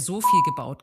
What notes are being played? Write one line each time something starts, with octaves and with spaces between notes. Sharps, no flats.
B5